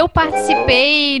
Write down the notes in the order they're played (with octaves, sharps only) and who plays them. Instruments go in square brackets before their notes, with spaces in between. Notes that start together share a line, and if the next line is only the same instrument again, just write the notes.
[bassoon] G2
[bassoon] G#2 [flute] G5
[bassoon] G#2 [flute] G5
[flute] G#5
[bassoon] A#2
C3